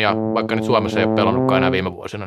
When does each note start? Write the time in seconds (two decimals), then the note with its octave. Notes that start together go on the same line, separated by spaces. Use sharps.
0.08 A2
0.49 A2
0.91 A2
1.33 C3